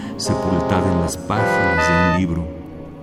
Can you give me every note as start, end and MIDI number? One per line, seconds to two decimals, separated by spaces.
0.24 1.08 48
0.24 1.08 56
1.36 1.73 53
1.36 1.73 55
1.36 2.09 71
1.78 2.16 75
1.78 2.16 81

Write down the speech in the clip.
sepultada en las páginas de un libro.